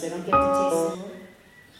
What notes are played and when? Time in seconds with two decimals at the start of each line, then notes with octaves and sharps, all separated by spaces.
0.33 C#4 D#6
0.71 E3